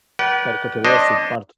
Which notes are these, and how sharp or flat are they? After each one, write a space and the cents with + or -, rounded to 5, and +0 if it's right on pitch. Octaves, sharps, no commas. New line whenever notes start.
B4 -30 D5 -25 F#5 +45
D4 +0 C5 +40 D#5 +0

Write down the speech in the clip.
perco a cabeça e parto